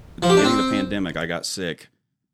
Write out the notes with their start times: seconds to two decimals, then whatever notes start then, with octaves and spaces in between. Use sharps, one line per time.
0.23 F3
0.30 G4
0.37 D4
0.44 C4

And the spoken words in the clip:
at the beginning of the pandemic, I got sick